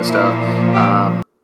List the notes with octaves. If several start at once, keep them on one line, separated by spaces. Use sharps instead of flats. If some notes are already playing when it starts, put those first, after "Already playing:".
Already playing: A#2 F3 A#3
E4
G4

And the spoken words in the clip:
of stuff. Um,